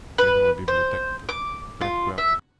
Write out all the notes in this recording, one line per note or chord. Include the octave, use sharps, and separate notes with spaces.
B4
C5
D6
F4
E5